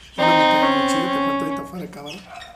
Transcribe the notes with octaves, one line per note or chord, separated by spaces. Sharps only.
C4 D#4
C#4
C#4